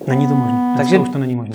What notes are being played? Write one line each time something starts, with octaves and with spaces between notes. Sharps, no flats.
B3